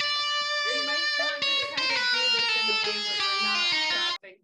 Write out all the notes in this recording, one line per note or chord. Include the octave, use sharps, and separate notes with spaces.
D5
C#5
C5
A#4
B4
A#4
A#4
A4
G#4
G4
F4
D#4
F4